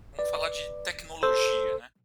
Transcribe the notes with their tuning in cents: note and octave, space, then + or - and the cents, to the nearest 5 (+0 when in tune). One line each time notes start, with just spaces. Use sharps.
B4 +0 D5 +10
A4 +0 C5 +0 E6 -5